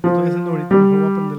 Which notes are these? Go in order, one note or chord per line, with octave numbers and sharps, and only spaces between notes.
F3
G3